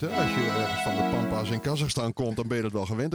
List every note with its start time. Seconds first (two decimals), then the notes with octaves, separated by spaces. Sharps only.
0.11 E3 G#3 C4 E4 E5 F#5
0.87 F#3 A#3 C#4 E4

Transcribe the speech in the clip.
Hè? Als je ergens van de Pampas in Kazachstan komt, dan ben je het wel gewend